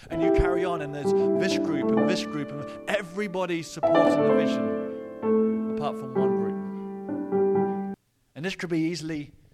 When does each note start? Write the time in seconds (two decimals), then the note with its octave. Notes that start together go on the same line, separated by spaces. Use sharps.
0.12 E4
0.22 G4
0.34 E4
1.04 G3 G4
1.20 E4
1.35 E4
1.51 D4
1.66 E4
1.82 A3 A4
1.97 D4 D5
3.83 E4 E5
3.95 D4 D5
4.06 D4 D5
4.18 A3 A4
4.29 C4 C5
5.22 A3 A4
6.15 G3 G4
7.09 D4
7.32 G3 G4
7.55 G3 G4